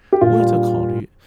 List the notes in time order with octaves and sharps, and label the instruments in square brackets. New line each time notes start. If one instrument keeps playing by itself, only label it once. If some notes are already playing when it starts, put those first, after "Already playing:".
[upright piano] G4
A#2 F4
G3